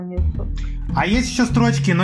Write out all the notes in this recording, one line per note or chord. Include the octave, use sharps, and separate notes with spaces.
D#2
E1
E3
B3
C#3 F3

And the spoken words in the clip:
нет. А есть еще строчки, но